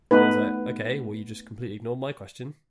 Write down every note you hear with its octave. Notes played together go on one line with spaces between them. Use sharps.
A3 B3 D#4 B4